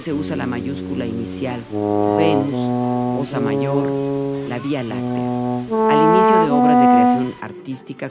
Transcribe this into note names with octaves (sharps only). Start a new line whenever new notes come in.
F#2
G#2
B2
C#3
B2
A3
B3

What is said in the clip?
se usa la mayúscula inicial Venus, Osa Mayor, la Vía Láctea. Al inicio de obras de creación artística